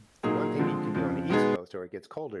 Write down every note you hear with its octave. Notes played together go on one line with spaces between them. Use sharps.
A#2 F#3 A#3 D#4 G#4
D3 F3 G#3 C4
F2 C#3 F3
B2 G#3 B3 D#4 G#4